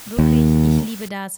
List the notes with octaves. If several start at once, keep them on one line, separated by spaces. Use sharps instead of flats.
D#2